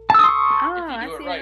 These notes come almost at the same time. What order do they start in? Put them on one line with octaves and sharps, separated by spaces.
A5 E6 D#6 C6 C#6